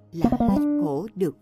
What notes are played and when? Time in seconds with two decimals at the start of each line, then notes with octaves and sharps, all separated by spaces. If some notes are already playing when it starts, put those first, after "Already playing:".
0.24 A#3
0.32 B3
0.40 A#3
0.48 G3
0.56 D4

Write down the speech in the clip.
là hết khổ được